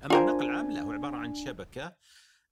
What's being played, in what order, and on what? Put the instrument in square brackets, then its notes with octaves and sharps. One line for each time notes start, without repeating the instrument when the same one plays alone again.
[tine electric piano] D4 G#5 [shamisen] F4 A#4 C5